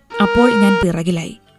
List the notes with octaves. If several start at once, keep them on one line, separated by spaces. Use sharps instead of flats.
A#4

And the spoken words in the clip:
അപ്പോൾ ഞാൻ പിറകിലായി.